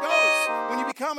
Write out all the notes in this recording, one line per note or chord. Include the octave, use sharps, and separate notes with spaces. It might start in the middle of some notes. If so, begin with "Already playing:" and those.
Already playing: D#4 G4 C#5
D#5
A#3 D#4 G4 C5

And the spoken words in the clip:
goes. When you become